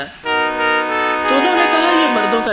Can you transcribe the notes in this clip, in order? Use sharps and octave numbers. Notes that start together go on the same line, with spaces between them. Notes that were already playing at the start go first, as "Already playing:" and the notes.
B3 D#4 F#4 A#4
A#4
A4
G#4
G#4
C5